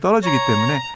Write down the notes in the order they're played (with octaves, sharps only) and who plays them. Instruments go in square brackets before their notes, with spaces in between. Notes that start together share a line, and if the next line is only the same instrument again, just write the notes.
[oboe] C#5 [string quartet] A#5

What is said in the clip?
떨어지기 때문에